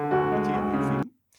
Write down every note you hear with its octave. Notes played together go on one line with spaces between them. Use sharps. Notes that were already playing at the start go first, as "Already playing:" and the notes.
Already playing: D3
D2 F#4
G#3
D2
C#3